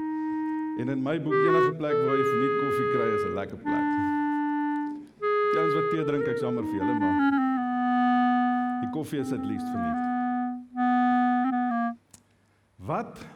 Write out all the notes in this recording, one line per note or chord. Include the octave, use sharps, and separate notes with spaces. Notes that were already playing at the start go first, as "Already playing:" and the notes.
Already playing: D#4
G4
F#4
A4
G#4
D4
G#4
G#4
A4
A4
A#4
A4
D#4
D4
D4
C#4
C#4
C4
B3
C4
C4
B3
A#3
B3
B3
C4
B3
A#3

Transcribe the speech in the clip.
En in my boek enige plek waar jy verniet koffie kry is 'n lekker plek. Die ouens wat tee drink, ek jammer vir julle, maar die koffie is at least verniet. Wat